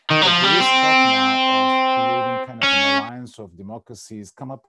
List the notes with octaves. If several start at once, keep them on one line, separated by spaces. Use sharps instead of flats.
D#3
F#3
F3
G3
C4
C#4